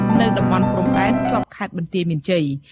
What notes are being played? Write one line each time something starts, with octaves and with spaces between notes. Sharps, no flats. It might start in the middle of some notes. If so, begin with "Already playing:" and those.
Already playing: B2 G3
A5
G3 G5
B2
B2 A5
C4
G5
C4
E5
F#5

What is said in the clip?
នៅតំបន់ព្រំដែនជាប់ខេត្តបន្ទាយមានជ័យ